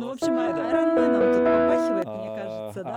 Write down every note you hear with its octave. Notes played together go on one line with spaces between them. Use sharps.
E4
E4
E4
B3
B3
E4
E4